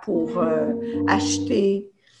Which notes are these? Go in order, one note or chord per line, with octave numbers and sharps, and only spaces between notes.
A#3
A#3
A#3
G2
G2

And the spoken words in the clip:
pour euh, acheter